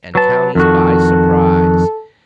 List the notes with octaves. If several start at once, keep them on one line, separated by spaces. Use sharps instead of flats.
F#3 B4 A5
F2 D#3 F#4 A4